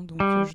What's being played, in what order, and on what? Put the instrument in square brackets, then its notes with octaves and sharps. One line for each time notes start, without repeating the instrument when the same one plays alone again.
[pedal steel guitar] G3